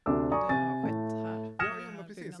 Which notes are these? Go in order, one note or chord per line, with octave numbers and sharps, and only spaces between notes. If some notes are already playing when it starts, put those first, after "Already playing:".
D2 C3 D4 D6 E6
D5 G#5 A#5 C#6 D#6
C3 G#5 A6
A2 A3
D#6 F6 G#6 A#6 C#7 E7